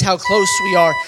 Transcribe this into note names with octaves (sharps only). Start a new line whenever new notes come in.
B5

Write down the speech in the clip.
how close we are.